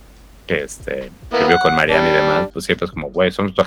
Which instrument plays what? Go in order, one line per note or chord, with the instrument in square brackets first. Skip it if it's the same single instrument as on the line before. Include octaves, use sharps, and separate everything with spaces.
[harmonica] A#3 B3 E4
F#5
G3 D4